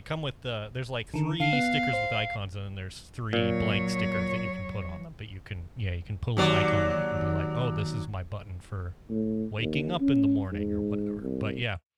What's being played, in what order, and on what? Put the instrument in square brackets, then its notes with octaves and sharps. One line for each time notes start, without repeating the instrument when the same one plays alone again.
[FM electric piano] D3 D#3
[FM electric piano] D3 [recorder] F5
[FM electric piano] B3
C5
[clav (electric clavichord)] A#2 [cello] F#3 C#5
[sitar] D#2 F#3 D5
[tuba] A2
D#2
C#4
G#2
C2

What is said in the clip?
come with uh, there's like three stickers with icons, and then there's three blank stickers that you can put on them. But you can yeah you can put a little icon on and be like, oh, this is my button for waking up in the morning or whatever. But yeah,